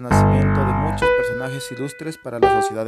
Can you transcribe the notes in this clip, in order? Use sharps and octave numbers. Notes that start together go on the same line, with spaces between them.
G1
B4
G4